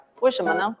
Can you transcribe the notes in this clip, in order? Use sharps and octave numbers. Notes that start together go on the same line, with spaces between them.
G#3 F4 F#5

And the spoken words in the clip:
为什么呢？